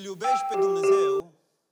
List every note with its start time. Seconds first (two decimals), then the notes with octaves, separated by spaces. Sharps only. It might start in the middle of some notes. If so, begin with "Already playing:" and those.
0.24 G5 E6
0.54 G4
0.83 G4